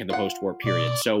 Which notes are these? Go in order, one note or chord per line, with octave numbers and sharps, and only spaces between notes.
F4 F#5
B2 D5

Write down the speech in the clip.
in the post-war period. So,